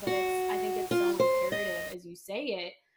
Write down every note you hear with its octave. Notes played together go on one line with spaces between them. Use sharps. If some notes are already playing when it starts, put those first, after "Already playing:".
F#4
F4
C5
D#5